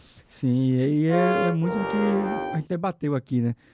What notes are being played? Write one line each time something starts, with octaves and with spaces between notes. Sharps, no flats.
F4 G#4 C#5 F5
G1 D#2 A#4
G5